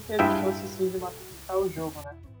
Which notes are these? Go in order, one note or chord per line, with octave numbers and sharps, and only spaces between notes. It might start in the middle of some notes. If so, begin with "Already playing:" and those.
G2 E4 F4 G#4 E5 G5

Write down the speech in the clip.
teve chance sim de matar o jogo, né?